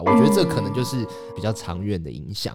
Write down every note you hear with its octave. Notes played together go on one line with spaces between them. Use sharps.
A#3 C#4 A5 B5 D6 C7